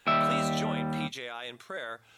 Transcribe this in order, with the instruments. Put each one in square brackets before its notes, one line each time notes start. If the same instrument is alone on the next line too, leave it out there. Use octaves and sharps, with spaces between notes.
[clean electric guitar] D#2 G3 E5